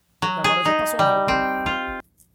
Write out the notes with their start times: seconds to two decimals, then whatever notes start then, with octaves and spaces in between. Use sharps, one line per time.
0.22 F#3
0.44 G#4
0.65 D#4
0.99 G3
1.28 C4
1.66 F4